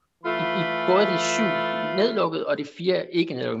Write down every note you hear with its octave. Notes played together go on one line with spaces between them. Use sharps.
E3 A3 F4 B5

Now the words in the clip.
i, i både de syv nedlukkede og de fire ikke nedlukkede.